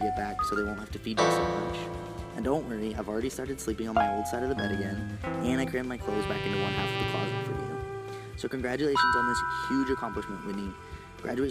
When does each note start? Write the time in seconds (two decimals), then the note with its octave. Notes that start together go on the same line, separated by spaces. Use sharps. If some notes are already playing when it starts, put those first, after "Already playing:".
0.01 F#5
0.39 D#6
0.56 F6
1.17 F2 E3 G3 F#4 A4 E5
3.97 F5 G#5
4.57 G#2 G#6
5.24 E3 C4
6.01 A#2 C#3 E3 G3 G4
8.95 B5 E6 F#6 G6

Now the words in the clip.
get back so they won't have to feed me so much. And don't worry, I've already started sleeping on my old side of the bed again, and I crammed my clothes back into one half of the closet for you. So, congratulations on this huge accomplishment, Whitney. Graduate